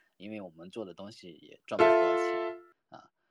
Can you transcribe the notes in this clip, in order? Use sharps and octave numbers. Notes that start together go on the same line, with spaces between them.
F4 A4 E5